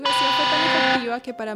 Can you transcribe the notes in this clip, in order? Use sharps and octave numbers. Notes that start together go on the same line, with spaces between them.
C4 B4